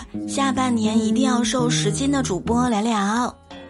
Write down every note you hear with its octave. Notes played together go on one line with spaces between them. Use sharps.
G#2
A3
D#3
D#2
E2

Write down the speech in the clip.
下半年一定要瘦十斤的主播聊聊。